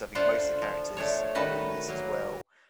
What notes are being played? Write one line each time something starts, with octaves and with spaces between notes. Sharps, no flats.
D4 F4 A4 C5 E5 F#5
F3
A3 D4 A4 C#5
D#3 F#4 A4 B4 D#5
F#3 A#3